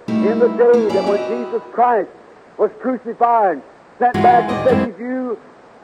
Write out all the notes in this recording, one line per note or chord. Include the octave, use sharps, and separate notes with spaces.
G3 A3 D#4 E4 F#4
A#3 B3 E4
F#2 E4 G4 D5 G#5
E4 F#4 G4 D#5
E3 G#3 A#3 F4 F#4
D#2 A#2 D5 D#5 G#5
F#2 E3 G#3 B3 C4 F4